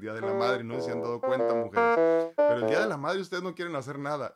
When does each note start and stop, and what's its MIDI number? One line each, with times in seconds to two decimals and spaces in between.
0.22 0.54 55
0.72 1.06 40
1.23 1.36 60
1.39 1.61 46
1.76 1.94 58
1.96 2.23 52
2.39 2.53 62
2.61 2.85 45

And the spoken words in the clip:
Día de la Madre. No sé si han dado cuenta, mujeres. Pero el día de la madre ustedes no quieren hacer nada.